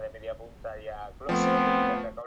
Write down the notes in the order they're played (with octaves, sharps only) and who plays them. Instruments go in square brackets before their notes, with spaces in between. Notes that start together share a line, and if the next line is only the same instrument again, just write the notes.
[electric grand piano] F3 A3 [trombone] B3 [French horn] C4